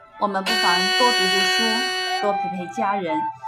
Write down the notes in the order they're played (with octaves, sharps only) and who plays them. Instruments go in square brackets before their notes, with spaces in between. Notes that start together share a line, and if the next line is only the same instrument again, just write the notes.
[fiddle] F#4 F#6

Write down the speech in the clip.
我们不妨多读读书，多陪陪家人，